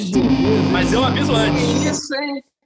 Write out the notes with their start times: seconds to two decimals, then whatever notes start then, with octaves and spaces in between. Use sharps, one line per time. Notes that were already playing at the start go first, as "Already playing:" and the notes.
0.15 A1 C4
0.23 A#3
0.29 C4
0.44 G2 D3
0.74 A1
1.02 G2 D3
1.30 F#1 D3
1.60 F#2 D3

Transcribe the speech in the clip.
Que beleza. Mas eu aviso antes. Que isso, hein?